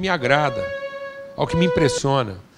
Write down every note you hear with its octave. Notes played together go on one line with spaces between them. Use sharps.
C#5
B4